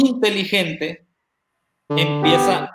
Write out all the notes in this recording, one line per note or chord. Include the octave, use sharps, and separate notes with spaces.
D3
B3 G4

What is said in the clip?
inteligente, empieza